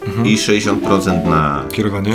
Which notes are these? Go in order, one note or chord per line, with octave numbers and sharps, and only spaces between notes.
C#4 D4 E4 F4
F#3 F4 D#5 E5 G5 A5
C#6
A3 G#4 C#5 E5 F#5
C#4 D#4 F#4 C5 A5